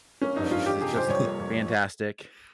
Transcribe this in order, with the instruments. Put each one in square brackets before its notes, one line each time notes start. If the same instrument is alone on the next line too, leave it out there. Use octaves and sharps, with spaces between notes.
[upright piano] A#3 C#4
G2 D#4
G2 F4
F2 G4
C3 G#4
F2 C5
G3 C#5
A#3
F2
F3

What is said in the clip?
Uh, this is just fantastic,